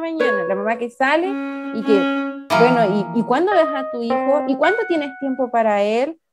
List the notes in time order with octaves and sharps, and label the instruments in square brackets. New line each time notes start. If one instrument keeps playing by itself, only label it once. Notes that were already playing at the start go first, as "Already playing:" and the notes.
[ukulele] B4 C#5
[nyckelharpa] C#4
C#4
[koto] E3 F3 A#3
[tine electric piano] D#5
C4
F#5